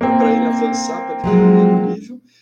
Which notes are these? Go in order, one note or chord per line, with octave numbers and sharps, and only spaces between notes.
A#3 C4
F3 F#3 G#3